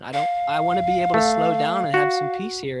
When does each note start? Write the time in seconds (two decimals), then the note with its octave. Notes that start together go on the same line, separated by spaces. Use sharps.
0.13 F5
1.14 A3
1.94 F#4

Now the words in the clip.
I don't i want to be able to slow down and have some peace here